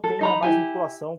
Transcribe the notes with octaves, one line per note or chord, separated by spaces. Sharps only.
A4
D#4 A#5 B5
E4 G4 G#5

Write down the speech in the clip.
tenha mais vinculação